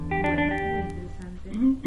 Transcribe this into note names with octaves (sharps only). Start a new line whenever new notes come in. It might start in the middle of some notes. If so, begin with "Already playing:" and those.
Already playing: E2 D3
G4
D4
D4
G4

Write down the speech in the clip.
Bueno, muy interesante.